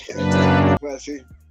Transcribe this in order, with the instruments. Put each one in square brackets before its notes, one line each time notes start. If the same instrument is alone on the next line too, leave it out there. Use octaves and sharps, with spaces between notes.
[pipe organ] F#2 C#3 F#3 A#3 D4 B4